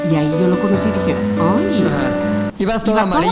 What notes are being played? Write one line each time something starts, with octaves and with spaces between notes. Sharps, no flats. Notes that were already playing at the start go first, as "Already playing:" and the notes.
Already playing: D4
D4
B3
D4
F#2
B3
G#2
D4
D4
F#3
D4
G#2